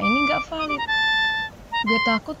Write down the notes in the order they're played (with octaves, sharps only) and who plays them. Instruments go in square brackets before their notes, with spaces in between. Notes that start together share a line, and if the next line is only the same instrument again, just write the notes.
[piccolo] D6
D#6
D6
A#5
A5
A#5
C6